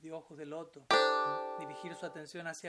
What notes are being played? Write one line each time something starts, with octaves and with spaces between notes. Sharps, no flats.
D4 E4 G4 A4 C5